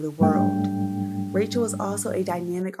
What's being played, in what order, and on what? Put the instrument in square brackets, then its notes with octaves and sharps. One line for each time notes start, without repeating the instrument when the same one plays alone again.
[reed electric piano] G#2 F#3 G3 A3 D4 G5